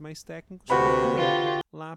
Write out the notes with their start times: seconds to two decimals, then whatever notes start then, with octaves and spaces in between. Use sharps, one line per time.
0.70 D2 C3 F#4 B4 B5
1.13 D3 F4 G4